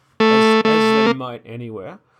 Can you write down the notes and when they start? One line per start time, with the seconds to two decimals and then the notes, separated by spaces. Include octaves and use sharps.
0.20 A3
0.65 A3
1.06 A#3